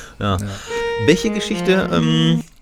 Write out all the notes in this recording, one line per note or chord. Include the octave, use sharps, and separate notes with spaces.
A#4
G#3
F3
A#3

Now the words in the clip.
Ja. Welche Geschichte, ähm,